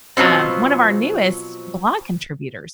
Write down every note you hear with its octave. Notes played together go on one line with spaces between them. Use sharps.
B2 F3 F#3 C4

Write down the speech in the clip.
um, one of our newest blog contributors.